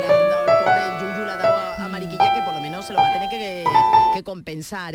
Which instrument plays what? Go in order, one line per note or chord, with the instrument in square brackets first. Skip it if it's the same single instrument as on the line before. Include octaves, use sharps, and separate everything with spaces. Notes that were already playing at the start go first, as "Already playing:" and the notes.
Already playing: [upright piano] C#5
D5
E5
F#5
E5
G5
G5
B5
A5
A5